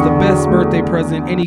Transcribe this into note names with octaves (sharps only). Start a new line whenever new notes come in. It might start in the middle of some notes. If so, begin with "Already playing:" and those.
Already playing: E2 D3 C#6
F#3
A3